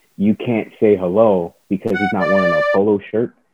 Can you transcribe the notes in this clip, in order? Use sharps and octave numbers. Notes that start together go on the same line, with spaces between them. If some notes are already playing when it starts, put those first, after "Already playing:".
F#5
D5